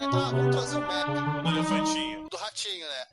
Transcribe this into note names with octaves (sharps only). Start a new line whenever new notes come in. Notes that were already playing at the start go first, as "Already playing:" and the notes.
Already playing: C#4
B2
C3 B3
D4
C#3
D3
E3 D#4
F3
G3